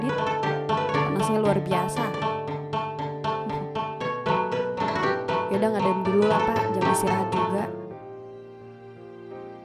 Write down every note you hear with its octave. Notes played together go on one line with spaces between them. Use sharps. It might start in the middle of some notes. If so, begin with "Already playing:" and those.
Already playing: D3 C#5
B4
A3
A4
D3 G4
A3
B4
C#5
D3 D5
A3
D3
A3
D3 D5
D5
A3
D3
A3
D3
A3
D3
A3
B2 C#5
F#3 A3 B4
B2 B4
F#3 A3 D4
E4
F#4
B2 G4
F#3 A3 B4
B2
F#3 A3
A2 D5
B4
F#3 A3
A4
A2 A4
F#3 A3 G4
A2 A4
F#3 A3
A2